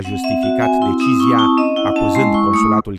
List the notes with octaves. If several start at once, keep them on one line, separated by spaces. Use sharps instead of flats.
C4 F#5
C4 E5
F#4 E5
C4 G#5
E4 C6
C4 D#6
E4 C#6
E4 A5
C#4 D#5
E4 F#5
C#4 A5
G#3 C6
E4 C#6
A3 D#6